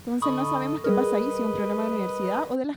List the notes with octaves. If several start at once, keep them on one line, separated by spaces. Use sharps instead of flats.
D3 A4 D#5 B5 C#6 D#6
G3 G#4 A#4 B4 D#5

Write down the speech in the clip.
Entonces no sabemos qué pasa ahí, si es un problema de universidad o de las